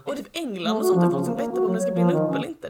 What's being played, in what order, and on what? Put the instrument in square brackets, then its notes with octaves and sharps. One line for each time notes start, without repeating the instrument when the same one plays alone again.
[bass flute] A3
F#4
F3
C#3
A#3
A#3
F#4
F#3
C#5
F3
D#3
C#4